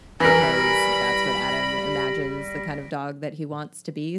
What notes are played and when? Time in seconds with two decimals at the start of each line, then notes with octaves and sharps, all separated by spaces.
0.20 E3 G3 A#4 B5 A#6 B6 D7